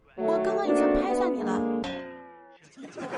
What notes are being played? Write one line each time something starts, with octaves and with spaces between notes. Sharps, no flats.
D#3 F#3 A3
A3 A#3 C4 D4 F#4
D2 D3 B3
D3 G#3 A#3